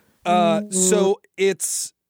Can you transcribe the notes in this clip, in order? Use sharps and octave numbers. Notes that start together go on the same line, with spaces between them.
G#3
F#3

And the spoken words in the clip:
Uh, so it's